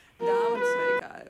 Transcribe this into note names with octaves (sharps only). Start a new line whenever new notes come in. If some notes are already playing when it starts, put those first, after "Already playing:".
A#4
B4